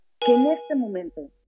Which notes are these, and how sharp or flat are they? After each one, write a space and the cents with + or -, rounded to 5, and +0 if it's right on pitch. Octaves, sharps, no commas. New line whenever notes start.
B4 -45 G#5 +0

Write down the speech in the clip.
que en este momento